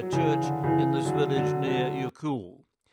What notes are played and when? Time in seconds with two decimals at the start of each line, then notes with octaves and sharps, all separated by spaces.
0.02 F#3
0.12 C#3 E3
0.43 D3
0.64 C#3 E3
1.05 D3 F#3
1.35 D3 F#3
1.67 D3 F#3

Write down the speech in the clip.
church in this village near Yuekou,